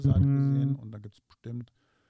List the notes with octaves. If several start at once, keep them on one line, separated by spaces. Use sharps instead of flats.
C#3
A2
F#2
C#3